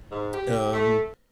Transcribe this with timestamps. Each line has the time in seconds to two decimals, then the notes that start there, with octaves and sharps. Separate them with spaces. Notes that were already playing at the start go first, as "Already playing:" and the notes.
0.10 G#2
0.33 G4
0.73 A3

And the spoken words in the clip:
Ähm,